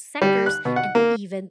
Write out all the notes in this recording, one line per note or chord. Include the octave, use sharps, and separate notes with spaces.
G3
F#6
B2
F#5
A#3